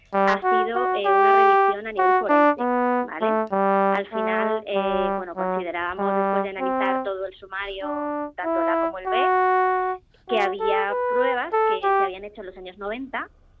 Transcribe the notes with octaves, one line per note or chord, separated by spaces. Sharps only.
G3
F#4
F#4
G4
F#4
D4
B3
A3
G3
A3
G3
F#3
G3
C4
D4
E4
F#4
F#4
A4
B4
A4
G4